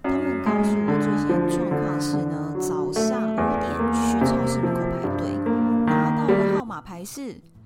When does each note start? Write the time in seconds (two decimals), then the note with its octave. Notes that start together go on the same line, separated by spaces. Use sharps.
0.04 F#2
0.46 G#3
0.88 D3
1.29 F3
1.71 D3
2.13 D3
2.55 F#3
2.96 A3
3.38 E2
3.79 A#3
4.21 C3
4.63 F3
5.04 G2
5.46 A#3
5.87 D#3
6.29 G3